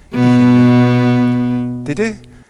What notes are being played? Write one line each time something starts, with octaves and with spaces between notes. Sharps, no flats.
B2 B3